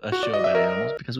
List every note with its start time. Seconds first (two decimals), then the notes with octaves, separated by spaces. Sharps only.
0.12 F#4
0.23 D5
0.33 D#5
0.44 E5
0.55 A#4